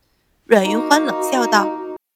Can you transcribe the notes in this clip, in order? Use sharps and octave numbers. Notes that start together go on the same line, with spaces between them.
A#3 D#4 F#4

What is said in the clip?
阮云欢冷笑道